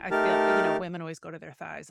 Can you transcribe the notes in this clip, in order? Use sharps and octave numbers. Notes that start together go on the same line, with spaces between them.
A3 D#4 G4 A#4 A5 F6